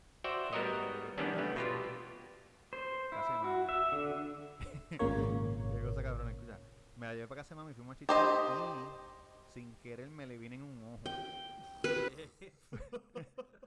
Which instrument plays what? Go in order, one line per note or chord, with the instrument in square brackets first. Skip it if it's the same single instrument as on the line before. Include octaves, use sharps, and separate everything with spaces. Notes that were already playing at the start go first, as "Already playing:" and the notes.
[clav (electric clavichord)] F#4 C5 D5 E5 G5
G3 B3 F#4 A#4 C#5 D#5
D#3 E3 G3 B3 C#4 D4
A3 B3
B2 F4 G4
[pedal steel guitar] C5
E4
F#4
E5
D3
[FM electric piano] G#1 A#2 C#3 A#3 C#5
[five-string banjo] G4 C5 D#5
[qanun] G5
B4